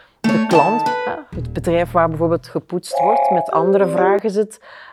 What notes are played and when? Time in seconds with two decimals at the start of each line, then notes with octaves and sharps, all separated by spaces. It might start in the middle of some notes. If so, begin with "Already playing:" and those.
0.24 A3 C#5
0.51 D#3 G5 A5
0.86 B4
1.32 D#1 A#2
2.91 C5 C#5 E5 F5 G5 G#5
3.51 G4 C5
3.80 C4 D5
3.97 F4 G4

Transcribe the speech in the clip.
de klant, het bedrijf waar bijvoorbeeld gepoetst wordt, met andere vragen zit